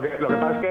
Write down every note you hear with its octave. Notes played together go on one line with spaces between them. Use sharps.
A#3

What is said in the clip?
que, lo que pasa es que